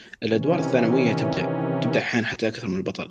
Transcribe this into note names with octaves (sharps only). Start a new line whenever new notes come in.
C3 D#3 E3 C#4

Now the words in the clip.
الأدوار الثانوية تبدا تبدأ أحيانا حتى أكثر من البطل.